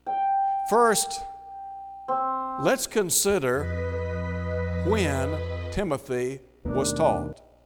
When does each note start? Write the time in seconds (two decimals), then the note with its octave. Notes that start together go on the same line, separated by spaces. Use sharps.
0.06 G5
2.08 C4
3.52 F2 B4 D#5 B6
6.65 D#2 B2 A3 B3 D4 A#4